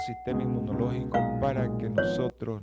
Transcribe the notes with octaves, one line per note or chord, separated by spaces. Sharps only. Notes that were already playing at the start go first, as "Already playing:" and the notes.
Already playing: F#5
C#2 B2 G#3
C#2 B2 G#3
B1 A#2 G#3 F5
B1 A#2 G#3
G#1 G#2 F3 B3 C#5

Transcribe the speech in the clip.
sistema inmunológico para que nosotros